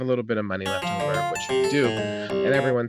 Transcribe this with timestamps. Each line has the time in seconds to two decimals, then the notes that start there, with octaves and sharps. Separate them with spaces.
0.66 C#4
0.82 F3
1.00 D3
1.14 F4
1.36 A5
1.49 C3
1.64 A4
1.84 A2
1.97 G#2
2.30 C2
2.54 C#3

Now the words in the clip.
a little bit of money left over. What should we do?" And everyone